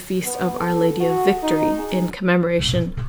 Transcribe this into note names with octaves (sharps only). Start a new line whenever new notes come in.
B3
A4
F#4
D#4
G#4